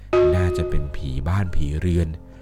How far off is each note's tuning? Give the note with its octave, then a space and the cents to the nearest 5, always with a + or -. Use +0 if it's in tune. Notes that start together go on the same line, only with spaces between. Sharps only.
F#4 -35 D#5 +0